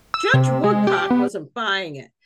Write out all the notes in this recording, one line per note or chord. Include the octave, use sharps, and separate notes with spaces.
E6
C3
G#3
G4
B3